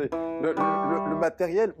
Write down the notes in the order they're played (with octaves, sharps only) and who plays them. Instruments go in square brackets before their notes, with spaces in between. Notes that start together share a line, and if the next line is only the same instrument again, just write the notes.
[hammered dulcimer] E3
G3 C#6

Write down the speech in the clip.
le, le, matériel?